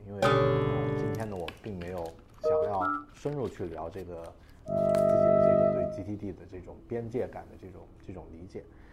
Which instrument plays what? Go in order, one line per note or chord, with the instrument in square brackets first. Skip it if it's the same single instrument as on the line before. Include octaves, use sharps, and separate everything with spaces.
[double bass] G#1 B2 [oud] D3 C#4 G4 [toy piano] C#5 D#6
[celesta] A#4 D#5
G#4
D4 D6 E6 F6
[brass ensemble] G1 D#5 E5